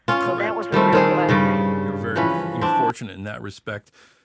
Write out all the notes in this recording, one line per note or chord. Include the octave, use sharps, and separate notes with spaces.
C#4 F4
D#3 G3 A3 C4
D#3 C4 G#4
G2 C#3 G3
E3 F3 C#4 B4
C4 D4